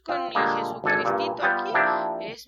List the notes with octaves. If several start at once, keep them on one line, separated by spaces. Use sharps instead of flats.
C4 F4
A#2 D3 G3 G#3 A#3
G#1 D3 A4 G#5
G2 A#2
G3 B3 F4 G4
F3 A#3 C4 D4 E4 G4